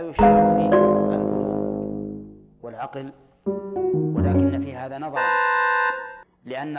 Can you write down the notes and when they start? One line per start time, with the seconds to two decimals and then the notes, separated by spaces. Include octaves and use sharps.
0.19 G#1 E3 G#3 G#4 B4 F5 A#5
0.72 F#4 D5
3.46 G3
3.76 F#4
3.93 D#3
4.17 F#2
4.34 C#4
5.16 B4 C5 A5 A#5